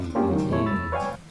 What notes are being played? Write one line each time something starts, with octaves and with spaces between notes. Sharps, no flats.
A#3 C#4 D4 F4 G4 G#4
D#3 F#3
C3 G#3 A3 E4 C#5
B5 E6 A6
B4 C#5 D5 F5 G5 G#5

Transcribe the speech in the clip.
うん